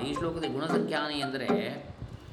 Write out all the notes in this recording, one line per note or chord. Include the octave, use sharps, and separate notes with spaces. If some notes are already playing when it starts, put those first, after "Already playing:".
C5
G5
F2 C#3 G3 A#3 F5
E5
F5
F2 C#3 G3 A#3 G5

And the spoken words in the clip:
ಈ ಶ್ಲೋಕದಲ್ಲಿ ಗುಣಸಂಖ್ಯಾನೆ ಎಂದರೆ